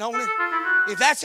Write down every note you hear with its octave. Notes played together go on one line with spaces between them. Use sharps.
A4
A4
F4
E4
F#4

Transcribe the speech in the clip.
on it. If that's